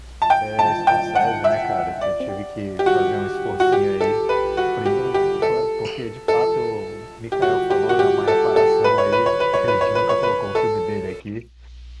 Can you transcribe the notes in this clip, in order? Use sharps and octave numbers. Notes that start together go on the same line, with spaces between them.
A5
G5
A5
G5
F#5
E5
D5
G4
F#4
F#4
G4
A4
B4
F#4
G4
G4
A4
A4
G4
F#4
G4
F#4
G4
A4
A4
B4
C#5
B4
C#5
B4
C#5
B4
C#5
B4
C#5
B4
A4